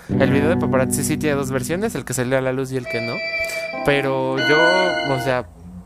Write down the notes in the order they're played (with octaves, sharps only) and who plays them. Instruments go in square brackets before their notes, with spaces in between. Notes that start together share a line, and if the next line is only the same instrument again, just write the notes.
[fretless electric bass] C2 G2 B2
[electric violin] E5 D7
[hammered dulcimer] C4 E4
[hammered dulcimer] D#4 F4 A#4 [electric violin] F#6 C7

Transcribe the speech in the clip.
el video de paparazzi sí tiene dos versiones, el que salió a la luz y el que no. Pero yo, o sea,